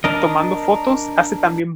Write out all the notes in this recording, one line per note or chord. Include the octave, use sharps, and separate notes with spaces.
D4 A#4 D#5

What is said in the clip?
tomando fotos, hace también